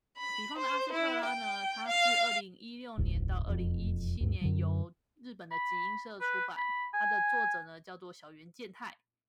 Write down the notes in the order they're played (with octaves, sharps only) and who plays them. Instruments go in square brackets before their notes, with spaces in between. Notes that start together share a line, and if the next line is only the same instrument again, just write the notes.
[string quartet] B5
C5
E4
G5
F5
[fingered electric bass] E1 C#2 G#2
E1 F2
D2 G2
F#2 D3 F#3
[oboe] B5
B4
B5
G#5